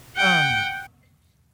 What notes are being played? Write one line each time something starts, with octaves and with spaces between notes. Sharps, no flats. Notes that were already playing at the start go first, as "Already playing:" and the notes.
F#5 G5